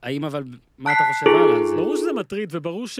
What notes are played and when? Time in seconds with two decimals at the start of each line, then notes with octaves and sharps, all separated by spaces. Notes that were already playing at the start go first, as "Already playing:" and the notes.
0.86 A5 F#6 B6 C7
1.26 D#4 F4 G#4 A4